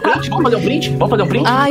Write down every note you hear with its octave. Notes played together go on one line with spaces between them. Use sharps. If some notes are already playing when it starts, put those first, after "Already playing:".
Already playing: C#5
C#3
B3
F#3
C#3
C#3
B3